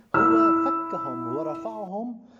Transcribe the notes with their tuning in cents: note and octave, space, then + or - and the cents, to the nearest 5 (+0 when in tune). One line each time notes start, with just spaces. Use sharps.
E4 +0 E6 +0